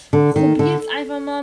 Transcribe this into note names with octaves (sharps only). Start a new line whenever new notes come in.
D3
D#3
D3